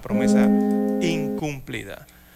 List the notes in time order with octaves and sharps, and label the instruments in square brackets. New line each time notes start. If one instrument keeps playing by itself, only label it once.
[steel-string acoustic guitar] G#3 C4